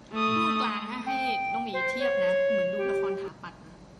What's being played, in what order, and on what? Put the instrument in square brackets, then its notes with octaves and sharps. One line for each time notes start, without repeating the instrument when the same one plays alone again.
[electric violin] A3 D#6
[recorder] G5
C5
C#5
G4